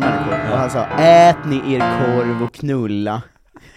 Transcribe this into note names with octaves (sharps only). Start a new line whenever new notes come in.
E1 D#2 D3 F5
E5
E1 D#2 D3 B4
A#2 F3 F5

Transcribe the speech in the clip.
människor, Ja. och han sa 'Ät ni er korv och knulla'